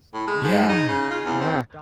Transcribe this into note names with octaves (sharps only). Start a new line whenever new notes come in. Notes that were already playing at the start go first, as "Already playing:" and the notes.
A2
G#3
G#2
D#4
C#3
F4
E2
C4